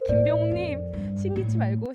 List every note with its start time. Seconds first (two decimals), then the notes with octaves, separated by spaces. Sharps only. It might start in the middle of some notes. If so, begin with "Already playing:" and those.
Already playing: A#4 C5
0.08 A2 D5
0.51 F2
0.93 G2
1.36 A2